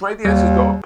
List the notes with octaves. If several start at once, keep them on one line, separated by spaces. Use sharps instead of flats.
D#2 G3